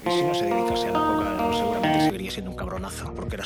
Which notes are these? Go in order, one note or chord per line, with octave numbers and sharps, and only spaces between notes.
F3
A#3
D#4
A#3
D#3